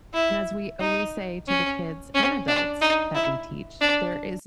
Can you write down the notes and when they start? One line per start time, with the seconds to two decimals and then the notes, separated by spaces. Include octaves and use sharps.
0.14 E4
0.80 D#4
1.48 C#4
2.14 C#4
2.48 D4
2.81 D#4
3.15 E4
3.81 D4